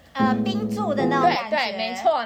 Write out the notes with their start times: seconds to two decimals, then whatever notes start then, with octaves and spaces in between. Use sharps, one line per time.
0.19 A2 G#3 B3
0.98 E3 B3 F4 G#4